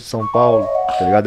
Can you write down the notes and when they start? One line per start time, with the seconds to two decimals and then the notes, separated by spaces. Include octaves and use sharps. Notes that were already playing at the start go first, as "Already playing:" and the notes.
0.21 C#6
0.34 E5
0.48 C#5
0.61 D#5
0.75 F#5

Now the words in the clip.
de São Paulo, tá ligado?